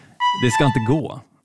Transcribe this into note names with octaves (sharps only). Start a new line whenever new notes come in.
B5
A5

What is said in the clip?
Det ska inte gå.